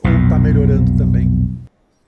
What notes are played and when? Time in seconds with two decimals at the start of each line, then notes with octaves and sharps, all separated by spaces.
0.04 B1 F2 A#2